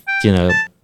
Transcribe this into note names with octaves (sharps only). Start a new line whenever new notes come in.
G5
A5